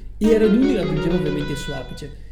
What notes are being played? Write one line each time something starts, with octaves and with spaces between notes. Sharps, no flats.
G#3 D#4
F4
F#4
F#3 G#4
A#4
B4
B4
B4